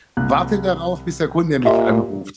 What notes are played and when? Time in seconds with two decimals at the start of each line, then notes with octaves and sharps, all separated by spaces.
0.17 C2 A#3 F#6
1.65 A#2 G4 D#5 E5 C6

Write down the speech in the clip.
warte darauf, bis der Kunde mich anruft.